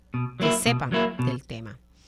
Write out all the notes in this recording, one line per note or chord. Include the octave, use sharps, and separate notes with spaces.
B2
F#3 A#3 E4
B2
F#3 A#3 E4
B2